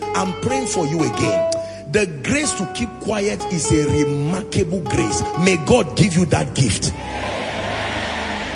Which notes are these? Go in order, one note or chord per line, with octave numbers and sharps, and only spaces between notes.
G#4
A4
G#4
G#4
F#4
G#4
F#4
E4
F#4
G#4
A4
A4
G#4
F#4
G#4
G#4
F#4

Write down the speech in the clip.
I'm praying for you again. The grace to keep quiet is a remarkable grace. May God give you that gift.